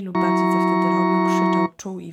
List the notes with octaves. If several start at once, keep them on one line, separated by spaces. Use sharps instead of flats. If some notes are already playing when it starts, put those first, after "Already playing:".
F#3 E4 A#5 C#6